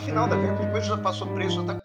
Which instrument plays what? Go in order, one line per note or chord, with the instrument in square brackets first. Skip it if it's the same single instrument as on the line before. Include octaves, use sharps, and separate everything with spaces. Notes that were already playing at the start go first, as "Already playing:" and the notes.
Already playing: [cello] G#2
[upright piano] D#3
[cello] G2 [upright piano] G3
[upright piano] G#3
G#3
[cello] G#2
[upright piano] G3
F3